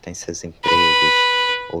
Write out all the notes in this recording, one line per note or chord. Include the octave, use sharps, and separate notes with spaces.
B4